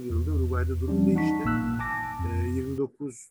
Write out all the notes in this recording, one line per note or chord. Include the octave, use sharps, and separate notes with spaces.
E2
E3 F3 G3 C#4 D4
D#4 F#5 A5 C#6 B6
G#1 A#2 A#3 E6 F#6
G#5 A5 D6 A#6
F2